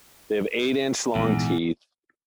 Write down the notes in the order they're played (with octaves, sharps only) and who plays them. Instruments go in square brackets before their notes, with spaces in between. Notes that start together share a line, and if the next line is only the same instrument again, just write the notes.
[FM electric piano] A#1 G#2 [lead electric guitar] E2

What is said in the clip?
they have eight inch long teeth.